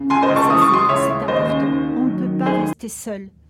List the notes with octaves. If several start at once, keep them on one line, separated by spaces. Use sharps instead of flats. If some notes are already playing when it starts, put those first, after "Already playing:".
Already playing: C#3
C#2 G#5 C6
C5 D#5
C#2
A5 C#6
E3 D#6
C#6
C#2 C6 D#6
C#2 C#5 E5
C#2
D#2 C5 D#5
C#4
D#3
D#3
F#3
D#3
D#3 G#4 C5